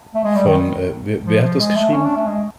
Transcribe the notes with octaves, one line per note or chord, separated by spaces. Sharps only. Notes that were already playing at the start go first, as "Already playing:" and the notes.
A3
G#3
G3
D#3
F3
F3
G#3
A3
C#4
D4
A3
G#3